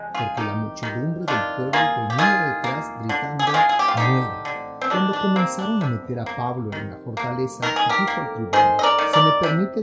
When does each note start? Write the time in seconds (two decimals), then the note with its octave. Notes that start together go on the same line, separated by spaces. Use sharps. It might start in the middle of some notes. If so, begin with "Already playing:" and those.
Already playing: D3 G#3
0.15 F4 G#4
0.37 D#3 D#4 G4
0.83 D#3
1.28 D#3 D4 F4
1.73 A#3 F4 G#4
2.10 G4
2.18 D#3 F4 G#4
2.64 A#3
3.09 D3
3.39 G#4
3.47 G4
3.54 G#3 F4 G#4
3.69 G#4
3.79 G4
3.88 F4
3.97 D3 D#4 G4
4.45 D3
4.81 C4
4.90 D#3 D4
5.13 D4
5.36 A#3 C4
5.59 D4
5.81 C3
6.26 A#3
6.72 D#3
7.17 A#3
7.62 D#3 A#4
7.76 G#4
7.89 G4 A#4
8.07 A#3
8.53 D#3 G#4 C5
8.79 D#5
8.83 A#4 D5
8.99 D#3
9.13 A#4 D5
9.43 C3